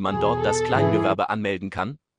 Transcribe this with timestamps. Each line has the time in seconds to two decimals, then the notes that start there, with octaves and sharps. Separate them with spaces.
0.08 E2 B2 G#4
0.40 A4
0.71 G#2 E3 G#4